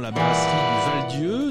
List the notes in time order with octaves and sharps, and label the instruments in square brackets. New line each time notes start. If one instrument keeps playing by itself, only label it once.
[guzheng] A#2 E3 [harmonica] D5 B5 [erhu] F#5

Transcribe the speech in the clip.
la brasserie du Val-Dieu,